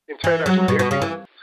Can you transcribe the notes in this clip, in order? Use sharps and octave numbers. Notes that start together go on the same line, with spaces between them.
E3
F#3
B2
B2
C#3
E3